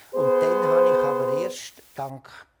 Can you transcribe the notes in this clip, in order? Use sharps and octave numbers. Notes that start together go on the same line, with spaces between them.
B3 G#4 C5